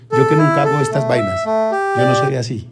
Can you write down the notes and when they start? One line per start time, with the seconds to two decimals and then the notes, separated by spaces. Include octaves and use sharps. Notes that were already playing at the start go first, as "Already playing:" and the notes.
0.12 A4
0.38 E4
0.65 A4
0.91 A3
1.18 E5
1.45 A3
1.72 G4
1.98 D5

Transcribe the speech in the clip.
Yo que nunca hago estas vainas. Yo no soy así.